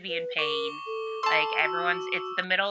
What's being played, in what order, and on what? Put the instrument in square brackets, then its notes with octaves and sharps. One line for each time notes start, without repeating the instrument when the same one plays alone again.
[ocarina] B4
[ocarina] A#4 [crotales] C#6 D6 G7
[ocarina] A4
[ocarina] A4 [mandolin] A5 C6 [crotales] E6
[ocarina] F#4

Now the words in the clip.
be in pain. Like everyone's, it's the middle